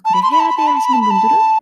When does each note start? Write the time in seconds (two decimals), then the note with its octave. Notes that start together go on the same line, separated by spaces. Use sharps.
0.05 A5
0.14 B5
0.23 C6
0.32 B5
0.40 A5
0.49 B5
0.57 A5
0.67 B5
0.75 A5
0.85 B5
0.93 A5
1.01 B5
1.11 A5